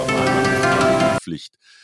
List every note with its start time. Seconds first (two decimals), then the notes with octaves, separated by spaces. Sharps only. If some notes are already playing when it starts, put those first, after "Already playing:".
Already playing: C3 C5
0.08 A4
0.18 G3
0.27 G4
0.44 C3 G4
0.63 F4
0.72 G3
0.81 E4
0.99 C3 F4